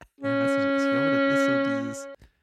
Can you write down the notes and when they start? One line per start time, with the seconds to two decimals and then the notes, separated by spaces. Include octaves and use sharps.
0.20 C#4